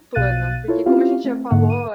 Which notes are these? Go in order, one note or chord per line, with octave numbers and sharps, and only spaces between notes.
B1 B2 F5 F#6 A6 D#7
E4 F4 A4 C#5
C4 C#4 E4 F4 G4 F5
A3 C4
G#2 D3 A#3 A4 F#5
D#7